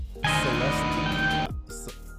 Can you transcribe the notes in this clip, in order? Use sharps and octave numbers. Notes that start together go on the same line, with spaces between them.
D2 D#3 C5 D#5 G#5
D3 B3 D#5
G5